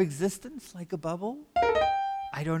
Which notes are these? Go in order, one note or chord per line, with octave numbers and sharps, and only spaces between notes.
F5
A#4
A4
D#5
G5